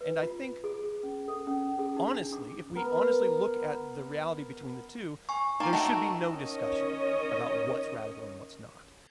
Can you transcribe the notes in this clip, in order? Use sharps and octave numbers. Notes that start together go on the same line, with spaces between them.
B4
F4
G#4
C#4
A4
C#4
G#4
D#4
D4
D6
B3 A#4
G#5 C#6
A#3 D#4 A#5
D#3 A3 F#4
D#3 C#4 C#5 D#5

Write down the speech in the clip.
And I think honestly, if we honestly look at the reality between the two, there should be no discussion about what's radical and what's not.